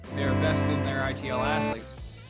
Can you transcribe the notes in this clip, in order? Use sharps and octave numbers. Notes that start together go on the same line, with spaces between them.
G2 D3 C4 E4
A2 A3 D4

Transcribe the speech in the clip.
They are vested in their ITL athletes.